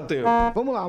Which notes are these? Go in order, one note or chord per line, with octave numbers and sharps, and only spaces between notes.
A#3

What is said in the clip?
dá tempo. Vamos lá.